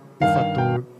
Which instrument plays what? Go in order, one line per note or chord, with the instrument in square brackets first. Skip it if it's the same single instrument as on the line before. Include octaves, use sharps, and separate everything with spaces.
[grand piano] G2 D#3 F5
G5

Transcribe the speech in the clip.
e o fator